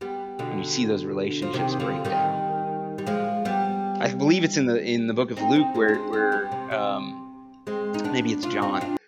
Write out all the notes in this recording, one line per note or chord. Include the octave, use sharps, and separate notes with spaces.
G3 B3
B2 D3
F3
C3 D#3
D3 F3
D#3 G3
G3
F3 G#3
G3 B3
C4 D#4
C4 D#4
G#3 C4
D4
G#3 C4
G#3 C4
G3 B3
C3
C3
G#3 C4
D#4
B3 D4
D4 F4
C4 D#4
D4 F4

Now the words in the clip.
when you see those relationships break down. I believe it's in the in the book of Luke where where um, maybe it's John